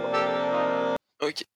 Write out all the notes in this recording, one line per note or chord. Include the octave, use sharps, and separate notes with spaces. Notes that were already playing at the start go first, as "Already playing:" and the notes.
Already playing: C3 F3 A#3 D4
G4 A4
D#4 F4